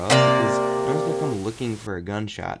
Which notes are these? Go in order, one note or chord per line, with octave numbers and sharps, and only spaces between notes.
C3 A#3 D5